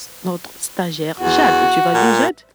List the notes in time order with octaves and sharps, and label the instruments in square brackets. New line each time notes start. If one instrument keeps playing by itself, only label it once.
[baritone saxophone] E2 [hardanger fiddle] F#4
[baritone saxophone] A#2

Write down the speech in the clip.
notre stagiaire Jade. Tu vas bien Jade?